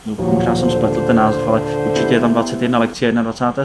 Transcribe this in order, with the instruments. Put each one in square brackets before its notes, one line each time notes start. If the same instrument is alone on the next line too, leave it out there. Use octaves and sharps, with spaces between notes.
[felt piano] D#2 A#2 F3 [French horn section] F#3
[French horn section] D3 C5
[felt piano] B3 E4 G4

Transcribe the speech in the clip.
No, možná jsem spletl ten název, ale určitě je tam 21 lekcí 21.